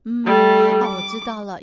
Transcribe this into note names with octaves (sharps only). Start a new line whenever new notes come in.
G3 A3
D6